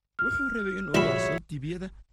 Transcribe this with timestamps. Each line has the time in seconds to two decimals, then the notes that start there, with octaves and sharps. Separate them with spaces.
0.19 F6
0.94 A#1 G3 F#4 G#4 C#5 E5 B5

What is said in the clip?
wuxuu rabay inuu ugaarsado dibiyada